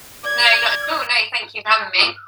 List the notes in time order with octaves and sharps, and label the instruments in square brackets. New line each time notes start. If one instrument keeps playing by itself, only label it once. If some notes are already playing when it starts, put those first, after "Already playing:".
[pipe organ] D5 [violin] G#6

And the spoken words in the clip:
No, not at all. No, thank you for having me.